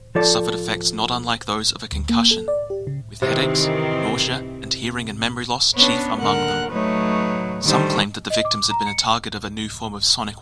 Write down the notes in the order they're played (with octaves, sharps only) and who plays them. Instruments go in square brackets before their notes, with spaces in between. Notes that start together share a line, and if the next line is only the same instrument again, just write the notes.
[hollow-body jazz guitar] F3 A4 D5
[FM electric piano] D2
A#3
A4
D5
G4
C#3
[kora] C3 [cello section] D#3 E3 C4
[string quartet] B3 C#4 D4 B4 C#5
D#2 D3 A#4 F#5 F#6
F#3 A3 D#4 B4 C#5
D3 D#3 G3 A3 C5
[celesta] D#5
D6
A#5
C#7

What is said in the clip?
suffered effects not unlike those of a concussion, with headaches, nausea, and hearing and memory loss chief among them. Some claimed that the victims had been a target of a new form of sonic